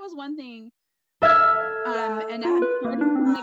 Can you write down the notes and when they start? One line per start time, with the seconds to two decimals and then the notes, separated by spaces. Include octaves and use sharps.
1.22 A4 E5 F6 G#6
2.45 F4
2.62 B4
2.85 A#3
3.01 D4
3.15 C4